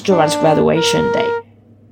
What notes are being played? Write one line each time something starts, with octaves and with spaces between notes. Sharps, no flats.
D4
A#4